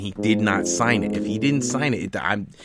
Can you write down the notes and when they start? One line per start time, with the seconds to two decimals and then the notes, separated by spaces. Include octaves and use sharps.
0.18 G#2
0.52 F2
0.87 G#2
1.21 A2
1.56 B2